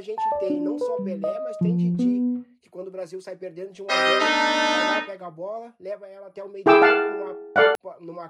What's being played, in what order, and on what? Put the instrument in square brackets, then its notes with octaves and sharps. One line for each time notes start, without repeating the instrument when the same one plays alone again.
[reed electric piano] A5
D5
D4
B4
G3
D#5
F3
B3
[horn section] G3 C4 G4 C5 D#5
A3 B3 D4 D#4
[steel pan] E4 G#4 G5 D6 E6
F5 F#5 A5
A4 D5 F5 F#5